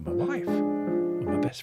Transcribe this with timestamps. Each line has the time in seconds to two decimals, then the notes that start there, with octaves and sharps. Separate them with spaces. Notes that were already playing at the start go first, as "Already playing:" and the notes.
0.07 F3
0.47 G#3 D4
0.87 F3
1.26 G#3 D4